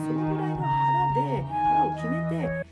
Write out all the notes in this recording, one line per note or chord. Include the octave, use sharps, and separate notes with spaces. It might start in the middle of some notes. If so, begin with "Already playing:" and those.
Already playing: D#3
G#5
C#3 A#5
D#3 G#5
E3 D#5
C#5